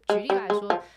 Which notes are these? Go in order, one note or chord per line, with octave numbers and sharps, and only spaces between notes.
G#3
G3
G#3
F3